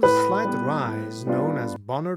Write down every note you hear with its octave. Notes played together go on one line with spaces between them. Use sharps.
A2 B4
G3 B3
A2
G3 B3 D4 F4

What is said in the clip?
the slight rise known as Bonner